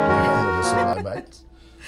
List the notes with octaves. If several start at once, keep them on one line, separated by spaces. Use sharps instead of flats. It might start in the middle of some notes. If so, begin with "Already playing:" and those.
Already playing: D#3 G#3 C#4
F#4 A#4
A#2 F3 A#3